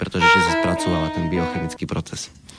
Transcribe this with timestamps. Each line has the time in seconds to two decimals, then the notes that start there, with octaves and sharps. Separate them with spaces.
0.20 A#4
0.48 E4
0.77 D#4
1.35 B3